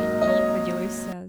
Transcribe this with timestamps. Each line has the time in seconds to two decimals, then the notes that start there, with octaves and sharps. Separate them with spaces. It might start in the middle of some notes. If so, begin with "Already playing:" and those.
Already playing: G#2 F#3 A#3 D#5
0.21 D#5
0.28 C#5